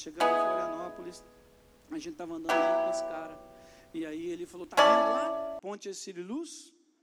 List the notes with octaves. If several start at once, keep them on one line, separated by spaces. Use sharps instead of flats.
G#3 B3 E4 G#4
F#3 B3 E4 G4
C#4 E4 A4 D5